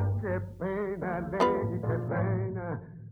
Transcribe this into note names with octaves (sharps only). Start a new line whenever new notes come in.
B3 F4 B4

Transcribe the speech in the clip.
Qué pena, Legui, qué pena,